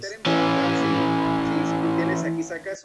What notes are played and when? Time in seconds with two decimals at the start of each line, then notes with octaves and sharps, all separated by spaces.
0.26 E3 C#4